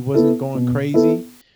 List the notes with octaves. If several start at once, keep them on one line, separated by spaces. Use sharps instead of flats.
B3 E4 A4
B2
B3 E4 A4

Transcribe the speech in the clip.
wasn't going crazy.